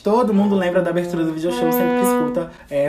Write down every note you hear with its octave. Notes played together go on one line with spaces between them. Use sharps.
B1 A4
F3
B3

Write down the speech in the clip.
Todo mundo lembra da abertura do video show sempre que escuta é,